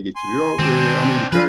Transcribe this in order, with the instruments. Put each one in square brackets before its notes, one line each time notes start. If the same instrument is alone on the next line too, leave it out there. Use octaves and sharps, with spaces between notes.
[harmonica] G#5 C6
[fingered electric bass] D#3 G#3 [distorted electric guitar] C4 D4
[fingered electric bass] F3 F#3 [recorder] F4 [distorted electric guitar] B4 [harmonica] G#5